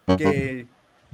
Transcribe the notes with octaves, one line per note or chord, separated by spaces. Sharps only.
F#2
G2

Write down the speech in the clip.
que,